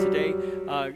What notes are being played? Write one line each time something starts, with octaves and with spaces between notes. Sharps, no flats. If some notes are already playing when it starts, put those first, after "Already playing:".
Already playing: F#3 G3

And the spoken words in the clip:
today. Uh,